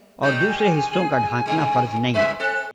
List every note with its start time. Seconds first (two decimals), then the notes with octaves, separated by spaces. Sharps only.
0.23 D#3 G3 G#3 G6
0.49 G#5
0.93 G#4
1.46 C3 G#3
2.14 G#2 G3 B4 E5
2.40 C4 A4 F#6